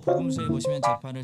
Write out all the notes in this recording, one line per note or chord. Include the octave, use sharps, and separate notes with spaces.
F4 F#4 C5 C#5 D#5 F5
C4
F#2 A#2 A3 E6
F2 D3 A#3 E4
C5
D5 F5 G#5 B5 D6